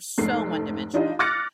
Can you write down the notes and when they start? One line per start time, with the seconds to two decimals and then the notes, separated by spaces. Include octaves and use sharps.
0.18 F1 G#2 A3 C7
0.94 E3 D4 D#4 F4 G4 D#5
1.19 D6 F6 F#6 A6 A#6 C#7